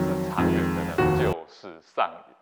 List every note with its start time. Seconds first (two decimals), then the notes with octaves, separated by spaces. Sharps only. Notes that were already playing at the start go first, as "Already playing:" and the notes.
Already playing: F2 D#3 F#3
0.38 F2 D#3 G#3
0.98 F1 D#2 D#3 F#4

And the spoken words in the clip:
是长远的呢？就是上瘾。